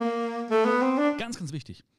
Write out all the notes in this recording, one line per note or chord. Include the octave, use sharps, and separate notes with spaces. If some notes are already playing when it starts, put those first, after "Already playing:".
Already playing: A#3
A3
B3
C4
D4